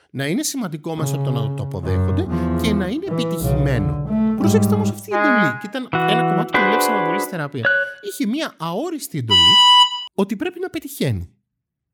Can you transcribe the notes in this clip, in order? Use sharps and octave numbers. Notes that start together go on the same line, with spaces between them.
C#3
F#2
E2 F3
E3
B1 C#3
D3
A3
G#2 G3
G#3
E3 F#4
D4 F#4 G#4 B4 C5
C#5 F#6
B5